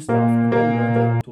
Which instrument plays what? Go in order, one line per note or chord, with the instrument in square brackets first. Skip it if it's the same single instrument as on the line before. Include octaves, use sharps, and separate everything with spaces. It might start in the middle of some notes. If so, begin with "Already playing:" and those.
[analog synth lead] A#2 [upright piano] A#3
[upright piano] A#3
A#3